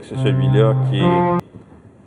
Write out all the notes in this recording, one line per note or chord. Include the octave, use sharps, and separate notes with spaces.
C3
F3